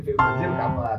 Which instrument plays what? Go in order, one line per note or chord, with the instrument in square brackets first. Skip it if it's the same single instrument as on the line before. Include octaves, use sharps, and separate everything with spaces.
[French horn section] C3 [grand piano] A5 C6 F6